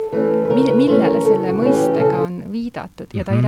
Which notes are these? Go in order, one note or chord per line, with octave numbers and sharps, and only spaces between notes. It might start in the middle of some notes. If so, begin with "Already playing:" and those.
Already playing: A4
E3 A3 C#4
B4
C#3 A#4
B4
E3 A3 C#4 C5
A#4
C#3 A4
F#4
E3 A3 C#4
G4
G#4
C#3 A4